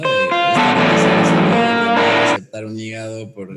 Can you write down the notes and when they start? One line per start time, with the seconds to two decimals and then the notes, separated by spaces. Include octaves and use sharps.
0.05 C5
0.32 F4
0.56 E2 B3 D4 A4 F#5 A5
0.76 F#2 A2 E3 A4 D5
1.53 A#3
1.97 D4 E4 A#4